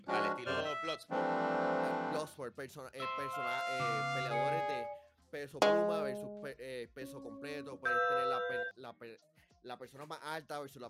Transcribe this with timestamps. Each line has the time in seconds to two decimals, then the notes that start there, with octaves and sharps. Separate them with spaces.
0.08 F3 G#3 C#4 D4 F#4
0.46 F#2 C3 C5 D5 F6
0.65 E5
1.10 E3 F3 G3 A3 C4 D4
3.00 C5 E5
3.34 F5
3.80 C#3 B3 D6
4.30 G#4 D5 G#5 C#7
5.62 G#3
7.01 C#4
7.85 B4 F5 E6 G6